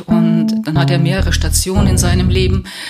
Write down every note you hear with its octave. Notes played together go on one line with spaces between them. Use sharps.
A3
C#3
D#1
F1 C#2 F#2 B2